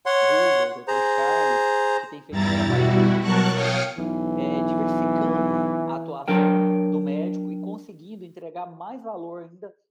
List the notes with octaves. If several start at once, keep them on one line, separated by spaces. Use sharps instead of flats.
C#5 F#5 C6
G#4 C5 A#5
E2 G2 G3 E4 A#5 A6
B2 G3 E4 F#4
B2 F#3 A#4 A5 C#6 F#6
C#5 F5 G5 C#6 D#6 F6
B1 E3
F#3 D4 A#4 G5